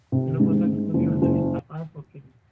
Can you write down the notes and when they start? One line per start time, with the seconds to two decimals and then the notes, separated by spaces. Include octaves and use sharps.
0.12 C3
0.40 G#2
0.67 G#2
0.94 F#1
1.22 F#1